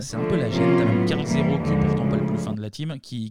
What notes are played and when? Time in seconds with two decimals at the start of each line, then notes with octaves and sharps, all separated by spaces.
0.11 D3 F3 A3
0.49 C3 F3 A#3 C#4 F4
0.86 A2 F#3 B3
1.24 G2 E3 G3 A#3
1.61 D#2 D3 F3 G#3
1.99 D2 C#3 F3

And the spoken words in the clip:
c'est un peu la gêne. T'as même Carl Zero, qui est pourtant pas le plus fin de la team, qui,